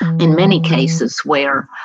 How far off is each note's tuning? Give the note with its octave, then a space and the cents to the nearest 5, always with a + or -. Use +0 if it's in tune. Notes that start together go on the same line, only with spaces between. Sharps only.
E3 -15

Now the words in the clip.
in many cases where